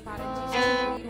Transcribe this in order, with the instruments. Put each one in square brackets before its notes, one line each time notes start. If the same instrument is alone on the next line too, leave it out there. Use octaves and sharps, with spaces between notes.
[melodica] C4
[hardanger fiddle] B3